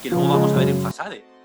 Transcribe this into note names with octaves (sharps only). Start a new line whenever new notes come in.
C#3 F3
G#3
F#2